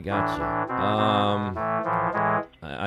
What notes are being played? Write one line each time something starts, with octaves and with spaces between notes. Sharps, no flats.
A2 E3 D4
A2 E3
B2 C4
B2 C4
B2
A2 E3 A3
A2 E3 F3
A2 E3 G#3